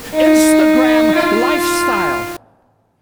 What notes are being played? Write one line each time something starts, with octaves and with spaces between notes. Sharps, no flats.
D#4
F4